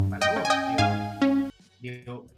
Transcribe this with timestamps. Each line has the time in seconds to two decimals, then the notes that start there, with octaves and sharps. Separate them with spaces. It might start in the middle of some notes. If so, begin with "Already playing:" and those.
Already playing: G2
0.21 D#5 G5
0.36 C#4
0.45 G#5
0.50 D#5 G5
0.78 G#2 F5 G#5
1.22 C#4